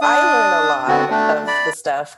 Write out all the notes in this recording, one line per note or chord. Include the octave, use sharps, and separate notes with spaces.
D4 D#6
D3 B3 C4 F#4
A3 D4
D5 B5